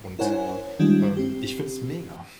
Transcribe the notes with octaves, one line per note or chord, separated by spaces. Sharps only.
E4 A#4 C5 C#5 F#5 G#5
D#3 G3 G#3 D4 E4 F#4
C4 G4